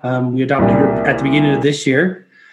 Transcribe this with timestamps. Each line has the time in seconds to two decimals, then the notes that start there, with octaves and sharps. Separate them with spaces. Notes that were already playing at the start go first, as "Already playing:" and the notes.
0.59 C2 A#2 G3 D4